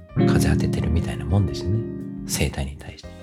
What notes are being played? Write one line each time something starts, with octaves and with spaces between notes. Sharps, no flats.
A#2 D3 E3 G3 C#4 F4